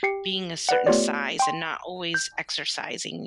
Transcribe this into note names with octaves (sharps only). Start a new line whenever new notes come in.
G4 G5 C7 C#7
B4 D5 F#5
A3 B3 F4 G4 C#5 D5
G5 C6
G6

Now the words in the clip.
being a certain size and not always exercising.